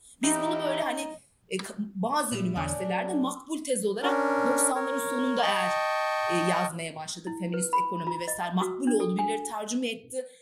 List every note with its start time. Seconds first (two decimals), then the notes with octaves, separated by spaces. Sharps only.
0.24 E3 D#4 G4 D#5 A#5
2.32 A#2 G3 E4
2.56 E2 D3 A3 C#4 D4 D#6
2.81 F#3
4.02 C#4 D4 A#4
4.75 A#4 C#5
5.43 D#5 G5 A5 C#6
7.27 E4
7.54 B4
7.73 B5
8.07 F4
8.28 D#5
8.61 F#4
8.87 D4
9.00 A4
9.19 G#5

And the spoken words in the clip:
Biz bunu böyle hani e, bazı üniversitelerde makbul tez olarak 90'ların sonunda eğer e, yazmaya başladık. Feminist ekonomi vesaire makbul oldu. Birileri tercüme etti.